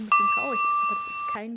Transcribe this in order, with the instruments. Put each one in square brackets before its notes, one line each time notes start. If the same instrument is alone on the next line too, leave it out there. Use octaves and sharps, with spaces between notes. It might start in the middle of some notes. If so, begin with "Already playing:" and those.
[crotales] D6